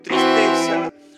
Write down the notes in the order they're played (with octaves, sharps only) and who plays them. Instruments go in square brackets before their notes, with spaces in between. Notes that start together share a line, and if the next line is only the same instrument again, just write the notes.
[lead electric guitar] E3 [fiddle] C4 E5 [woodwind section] F#4 C5